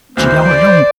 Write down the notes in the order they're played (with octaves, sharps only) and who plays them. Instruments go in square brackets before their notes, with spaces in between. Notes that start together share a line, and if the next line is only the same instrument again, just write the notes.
[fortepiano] D2 E3 [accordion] C5
[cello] D5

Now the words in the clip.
指标或者任务。